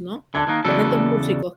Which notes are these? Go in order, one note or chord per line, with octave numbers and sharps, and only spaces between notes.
D3 A5 F#6 G#6
D#3 A#3
E2 C#3 F#3 A4 D5